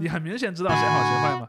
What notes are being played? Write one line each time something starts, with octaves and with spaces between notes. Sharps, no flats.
A2 D3 F#4 G#5 B5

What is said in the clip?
你很明显知道谁好谁坏嘛。